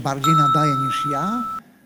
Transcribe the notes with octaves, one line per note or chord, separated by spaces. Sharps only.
E6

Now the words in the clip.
bardziej nadaje niż ja?